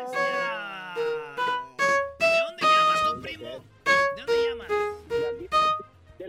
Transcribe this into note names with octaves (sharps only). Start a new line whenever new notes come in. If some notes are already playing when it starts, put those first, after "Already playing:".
C#5
A#4
B4
C#5
E5
D#5
C#5
A#4
G#4
A#4
D#5